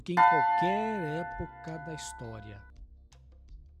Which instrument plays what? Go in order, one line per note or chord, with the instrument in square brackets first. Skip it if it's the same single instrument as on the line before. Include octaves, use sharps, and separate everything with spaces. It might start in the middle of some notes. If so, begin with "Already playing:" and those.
[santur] B4 F5 A5